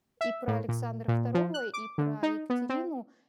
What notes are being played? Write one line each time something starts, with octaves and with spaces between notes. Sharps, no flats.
E5
A2
A#2
A#2
F3
F#6
D6
D3
D#4
B3
C4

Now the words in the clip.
и про Александра II, и про Екатерину,